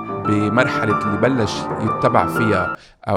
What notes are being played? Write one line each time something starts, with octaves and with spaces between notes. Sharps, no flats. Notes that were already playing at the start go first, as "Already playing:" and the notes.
Already playing: A1 D6
G2
D3 E6
A1
D3 F6
D3 E6
D2 D6
D2
F1
F2
D3
F1
F1 D6
E2 D6
E3 E6
F1 F6
E6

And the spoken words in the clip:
بمرحلة اللي بلش يتبع فيها